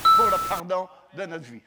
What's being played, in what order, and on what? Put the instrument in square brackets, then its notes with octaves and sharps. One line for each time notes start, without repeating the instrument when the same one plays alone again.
[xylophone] E6